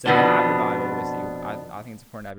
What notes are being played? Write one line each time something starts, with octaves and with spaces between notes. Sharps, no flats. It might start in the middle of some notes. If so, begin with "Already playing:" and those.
F2 G#2 B2 B3 D4